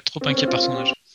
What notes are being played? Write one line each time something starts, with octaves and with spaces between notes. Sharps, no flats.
C4
C#4
C4
F4
G4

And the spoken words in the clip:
trop inquiet par son âge.